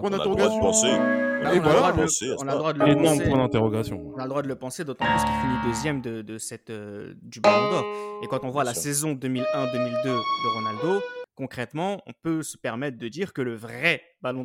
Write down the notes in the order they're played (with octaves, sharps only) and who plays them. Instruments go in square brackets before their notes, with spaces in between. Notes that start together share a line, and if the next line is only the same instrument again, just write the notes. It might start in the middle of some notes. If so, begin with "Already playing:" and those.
[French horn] A3
[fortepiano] B2 D#4 [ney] C#5
[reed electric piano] D4 G#4 D#5
[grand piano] D2 A2 G#6 [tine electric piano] A#5
[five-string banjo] G#3
[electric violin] D#5
C#6
B4